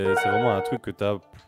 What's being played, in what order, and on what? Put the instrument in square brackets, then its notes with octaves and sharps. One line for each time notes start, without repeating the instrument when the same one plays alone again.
[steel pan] A#4
F#5
F#5